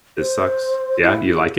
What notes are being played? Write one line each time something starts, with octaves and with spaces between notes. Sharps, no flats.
C5
E4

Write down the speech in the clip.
this sucks. Yeah, you like